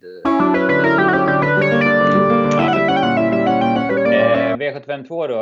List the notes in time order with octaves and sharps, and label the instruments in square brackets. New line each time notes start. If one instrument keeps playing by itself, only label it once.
[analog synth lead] C#4 [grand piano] E4
[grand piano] F#3 [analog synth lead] D4
[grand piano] C#4 [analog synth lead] B4
[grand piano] D3 [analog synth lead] B4
[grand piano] E4 [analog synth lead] A#4
[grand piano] F#3 [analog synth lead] G4
[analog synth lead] F#4
[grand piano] C#4 [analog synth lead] G4
[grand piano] D3 [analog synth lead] G4
[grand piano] D3 [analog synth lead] B4
[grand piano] G3 [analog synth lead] C#5
[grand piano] A#3
[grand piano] D3 [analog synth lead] D5
[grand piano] D3
G3
A#3
D3
[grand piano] E4 [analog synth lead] E5
[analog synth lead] F#5
[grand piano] G3 [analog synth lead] E5
[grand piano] C#4 [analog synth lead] F#5
[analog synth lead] G5
[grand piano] A#2 [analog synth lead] F#5
[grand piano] E4 [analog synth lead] E5
[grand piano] G3 [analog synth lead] E5
[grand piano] C#4 [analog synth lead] F#5
[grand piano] A#2 [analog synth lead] G5
[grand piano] C#4 [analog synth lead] F#5
[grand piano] G3 [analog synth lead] B4
[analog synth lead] C#5
[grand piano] A#3 [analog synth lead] D5
[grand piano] A#2
[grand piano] C#4 [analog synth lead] E5